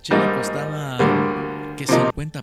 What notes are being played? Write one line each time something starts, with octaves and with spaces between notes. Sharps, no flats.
G#2 G3 A#3 D#4
D2 D3 G3 A#3
C3 F3 A#3 D#4